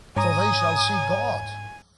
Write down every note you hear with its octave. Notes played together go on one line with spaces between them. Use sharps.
G#2 C#5 G#5 A#5 D#6